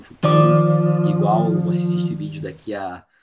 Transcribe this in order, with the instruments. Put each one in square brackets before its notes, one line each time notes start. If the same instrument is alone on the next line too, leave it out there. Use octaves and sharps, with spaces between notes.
[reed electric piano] D#3 D5 D6 [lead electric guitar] F3